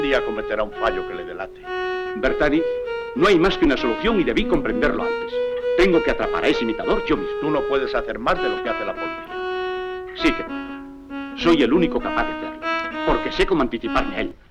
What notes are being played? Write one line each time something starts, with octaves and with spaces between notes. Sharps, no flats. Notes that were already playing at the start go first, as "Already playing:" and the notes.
Already playing: G#4
F#4
F#4
G#4
B4
A#4
G#4
F#4
D#4
C#4
B3
B3
A#4
B4
B4
A#4
G#4
A#4
A#4
G#4
F#4
E4
E4
F#4
E4
C#4
C#4
B3
B3
D#4
E4
D#4
C#4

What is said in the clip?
día cometerá un fallo que le delate. Bertani, no hay más que una solución y debí comprenderlo antes. Tengo que atrapar a ese imitador yo mismo. Tú no puedes hacer más de lo que hace la policía. Sí que puedo. Soy el único capaz de hacerlo. Porque sé cómo anticiparme a él.